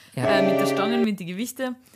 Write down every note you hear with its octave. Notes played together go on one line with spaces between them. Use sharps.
C#3 D4 D#4 G4 E5